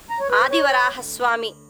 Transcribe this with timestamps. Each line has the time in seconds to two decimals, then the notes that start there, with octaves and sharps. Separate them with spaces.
0.10 A#5
0.20 C#5
0.30 B4
0.40 C5
0.50 C#5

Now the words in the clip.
ఆదివరాహస్వామి